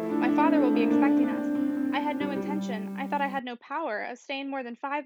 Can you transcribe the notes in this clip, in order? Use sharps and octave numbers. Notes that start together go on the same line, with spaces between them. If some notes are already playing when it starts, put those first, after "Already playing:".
Already playing: F3 A3 E4
D4
D4
C4
A3
A#3
D4
C4
D4
C4
C4
G3
G3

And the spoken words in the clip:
My father will be expecting us. I had no intention, I thought I had no power, of staying more than five